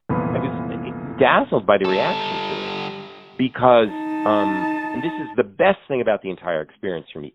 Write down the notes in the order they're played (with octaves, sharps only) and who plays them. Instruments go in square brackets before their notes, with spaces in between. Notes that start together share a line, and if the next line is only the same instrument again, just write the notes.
[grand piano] F1 C2 A#2 E3 B3
[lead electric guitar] G3 A4
[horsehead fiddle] D#4 A5